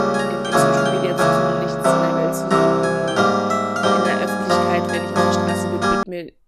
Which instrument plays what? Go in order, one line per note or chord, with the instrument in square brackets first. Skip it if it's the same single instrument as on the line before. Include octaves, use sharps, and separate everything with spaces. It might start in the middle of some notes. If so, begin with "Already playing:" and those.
Already playing: [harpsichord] C#2 C#3 G3 A#3
G#5
A#5
G5
C#2 C#3 E3 A#3 G#5
F5
G5
C#2 C#3 E3 A#3 G#5
C2 C3 E3
C2 C3 E3 A#5
G#5
G5
G#2 G3 A#3 F5
E5
F5
G#2 G3 A#3 G5
G#5
G#5
G2 F3 A#3 A#5
G#5
A#5
G2 F3 A#3 G#5
A#5
G3 A#3 G#5